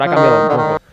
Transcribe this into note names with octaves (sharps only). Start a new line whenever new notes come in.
F3
D#3
D3
D#3